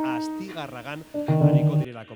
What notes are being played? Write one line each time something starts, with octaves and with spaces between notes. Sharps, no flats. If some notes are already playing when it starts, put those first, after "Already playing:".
Already playing: D#4
D4
D#3
D3
D3